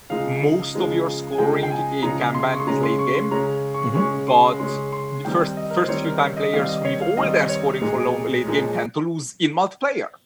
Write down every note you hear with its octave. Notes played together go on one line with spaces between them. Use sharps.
C#3 F3 G#3 D#4 F5
C#3 F3 G#3 D#4
G#5
C#3 F3 G#3 D#4 G5
G5
G#5
C#3 F3 G#3 D#4 A#5
C6
C#6
C6
C#3 G#3 C#4 A#5
C6
C#6
C6
C#3 G#3 C#4 A#5
C#6
C#3 G#3 C#4 C#6
C6
C#3 G#3 C#4 C6
C6
D#3 G3 C4 D#4 G5
D#5
A#4
C5
D#3 G3 C4 D#4 C#5
A#4
C#5
D#5
D#3 G3 C4 D#4 F5
D#5
C#5
F5
D#3 G3 C4 D#4 D#5
C#5
A#2 F3 G#3 D#4
A#2 F3 G#3 D#4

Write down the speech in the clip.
most of your scoring in Kanban is late game, Mhm. but the first first few time players who leave all their scoring for long late game tend to lose in multiplayer.